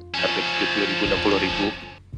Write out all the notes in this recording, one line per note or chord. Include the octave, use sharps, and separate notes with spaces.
F3 C#4